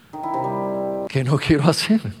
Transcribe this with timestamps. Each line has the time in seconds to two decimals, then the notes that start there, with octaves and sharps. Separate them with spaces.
0.13 D#3
0.23 E4
0.34 C3
0.44 G3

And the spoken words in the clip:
que no quiero hacer.